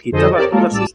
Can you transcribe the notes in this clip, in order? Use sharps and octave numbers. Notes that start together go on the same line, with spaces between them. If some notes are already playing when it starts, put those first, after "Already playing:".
F2 D3 G#4 A4 C5 D#5
C4 G4 A#4 C#5 D5 A5
G#3 A#3 F4 A4 A#4
A1 G3 D5 A5 E6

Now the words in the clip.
quitaba todas sus